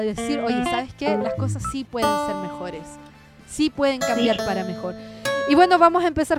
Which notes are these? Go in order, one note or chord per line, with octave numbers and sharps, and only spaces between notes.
A#3
B3
F4
G#3 G#4 A4 F#5 A5
C5 E5
G#2
B1 E6
D4
C#4 E5
A3
C#5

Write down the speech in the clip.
decir, oye, ¿sabes qué? Las cosas sí pueden ser mejores, sí pueden cambiar para mejor. Y bueno, vamos a empezar